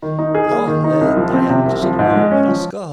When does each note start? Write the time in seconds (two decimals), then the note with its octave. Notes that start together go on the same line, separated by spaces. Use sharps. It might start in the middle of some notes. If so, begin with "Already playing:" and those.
0.02 D#3
0.19 D#4
0.35 G#4
0.51 A#3
0.67 D#3
0.84 D#4
1.01 C2
1.17 F3
1.33 C4
1.50 C3
1.66 C2
1.82 F3
1.99 G#2
2.15 G#3
2.31 C#4
2.48 F3